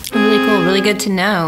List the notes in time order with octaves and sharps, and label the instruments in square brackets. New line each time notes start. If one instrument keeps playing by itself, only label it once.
[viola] C4 G#4